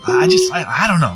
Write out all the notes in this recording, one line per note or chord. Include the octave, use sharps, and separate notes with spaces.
F#4
F#4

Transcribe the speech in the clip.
I just, I, I don't know.